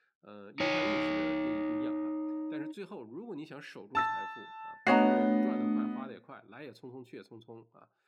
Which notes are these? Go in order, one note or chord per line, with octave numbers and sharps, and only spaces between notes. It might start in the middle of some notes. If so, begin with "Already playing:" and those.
D#4 C#5
A5 E6 A6
A3 B3 D4 F#4 C#5 D#5 A#5 C7